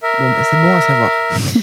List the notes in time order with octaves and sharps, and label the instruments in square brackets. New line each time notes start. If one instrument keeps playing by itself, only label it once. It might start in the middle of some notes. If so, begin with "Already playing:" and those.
[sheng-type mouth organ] A#4 E5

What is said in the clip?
Bon bah c'est bon à savoir.